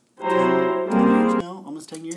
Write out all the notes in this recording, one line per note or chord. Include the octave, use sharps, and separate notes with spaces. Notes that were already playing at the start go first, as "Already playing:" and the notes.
F#3 E4 G4 C5 A#5
G3 A#3 C4 G#4 A#4 C5